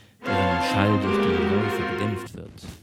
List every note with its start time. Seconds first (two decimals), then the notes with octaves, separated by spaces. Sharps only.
0.23 B3 C4 F4 C#5 F5 A5
0.61 C4 D#4 C5
1.02 G#3 A#3 B3 F#4 G4 A#4
1.60 C4 F4 F#4 A#4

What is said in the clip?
deren Schall durch die Läufer gedämpft wird,